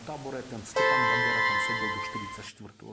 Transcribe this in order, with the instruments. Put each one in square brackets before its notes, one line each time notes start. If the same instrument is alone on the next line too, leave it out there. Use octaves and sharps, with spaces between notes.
[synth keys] A4 C5 [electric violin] B5 A6 [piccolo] C6